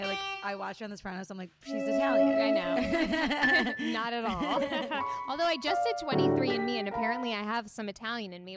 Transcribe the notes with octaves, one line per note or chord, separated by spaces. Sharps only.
G4
C#4 E5
A6
C#5
B5 C#6
D5 F5
A2 D3 F#3 G3 A3 F#4
G4 B6
A#4 F5 A#5 B5